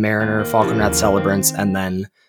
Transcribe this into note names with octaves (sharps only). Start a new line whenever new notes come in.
D#2 F4
A#3
C#3 F3 E4 G4
D#2
D#3 C4